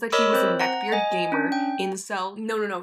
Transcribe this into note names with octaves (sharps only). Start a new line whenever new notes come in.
A#4 C#5 D#5 B5 D6 E6
C4 C5
F#5 A#5
D#5 G#5
C#4 D4
G5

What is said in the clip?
that he was a neckbeard gamer, incel, No, no, no.